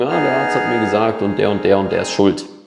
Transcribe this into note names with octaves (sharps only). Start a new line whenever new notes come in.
B3 D#4 G#4 F6
C4 D#4 G#4
C4 D#4 G#4 D#6